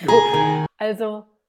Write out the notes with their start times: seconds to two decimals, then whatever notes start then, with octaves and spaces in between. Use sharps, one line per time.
0.08 G#4 A#5
0.33 D#3 G#5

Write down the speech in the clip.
also